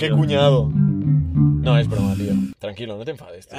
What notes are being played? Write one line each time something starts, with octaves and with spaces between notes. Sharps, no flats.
D3 A3
G2
D3 C4
D2
D3 G3
G2
D3 C4
E2
D3 A3 D4
D2
D3 C4
A1
G2 G3 C4
G2
G3 C4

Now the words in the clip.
qué cuñado. No, es broma, tío. Tranquilo, no te enfades, tío.